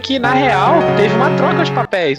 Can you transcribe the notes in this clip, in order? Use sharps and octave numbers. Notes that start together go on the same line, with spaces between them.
C#3 G5
C#2
F#5
F#3
D#5
C#3
F#3
C#3
C#3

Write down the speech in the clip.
que, na real, teve uma troca de papéis.